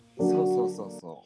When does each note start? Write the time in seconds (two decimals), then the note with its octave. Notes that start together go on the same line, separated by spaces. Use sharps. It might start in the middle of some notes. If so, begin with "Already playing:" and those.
0.19 D3 F#3 A#3 D4 F#4